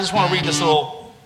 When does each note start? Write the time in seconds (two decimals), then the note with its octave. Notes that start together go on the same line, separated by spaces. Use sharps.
0.16 D3
0.43 D3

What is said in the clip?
just want to read this little